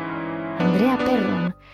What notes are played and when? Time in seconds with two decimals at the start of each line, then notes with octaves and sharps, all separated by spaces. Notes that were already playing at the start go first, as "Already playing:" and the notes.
Already playing: G#2 E3 C#4 E4
0.60 G#2 E3 B3 D4
0.99 B3 D4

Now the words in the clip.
Andrea Perron